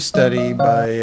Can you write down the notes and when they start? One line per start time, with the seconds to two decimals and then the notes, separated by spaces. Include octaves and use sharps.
0.14 F#3 D#5
0.37 D#5
0.59 C#3 C#5 F5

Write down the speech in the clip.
study by,